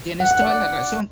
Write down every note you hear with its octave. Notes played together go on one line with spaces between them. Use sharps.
F#5
F#5
D5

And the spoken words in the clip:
tienes toda la razón.